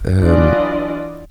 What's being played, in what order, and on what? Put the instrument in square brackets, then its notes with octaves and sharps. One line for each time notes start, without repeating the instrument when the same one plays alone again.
[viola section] E3 F#3 D4 F4 D5 D#5